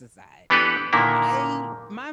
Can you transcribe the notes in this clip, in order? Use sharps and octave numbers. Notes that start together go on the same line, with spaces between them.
E3 B3 D4 G4 A4 B4
A#2 D3 D#3 A#3 E4